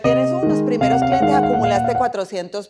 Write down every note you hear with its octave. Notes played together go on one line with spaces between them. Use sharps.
C3 D#5
D#3 G#3
C3 F5
F#5
F5
F#5
D#3 G#3 F5
F#5
F5
F#5
A#2
F5
F#5
F5
F#5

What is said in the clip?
tienes unos primeros clientes, acumulaste 400